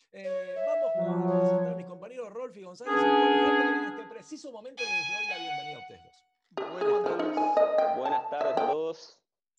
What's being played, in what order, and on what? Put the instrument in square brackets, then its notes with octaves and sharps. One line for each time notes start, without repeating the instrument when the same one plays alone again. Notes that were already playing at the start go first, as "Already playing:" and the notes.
[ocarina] C#5
E5
[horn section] F3 F#3
[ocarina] C#5
[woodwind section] B3 C#4 D4 G#4
[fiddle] G#5
F#5
[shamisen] G4
G#4
F3
D#4
G#5
D#5
G5
A5
E5
G5